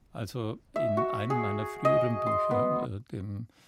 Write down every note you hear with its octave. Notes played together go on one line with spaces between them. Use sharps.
E5
F#4
G#4
D#5
C6
B3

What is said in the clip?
Also in einem meiner früheren Bücher, äh, dem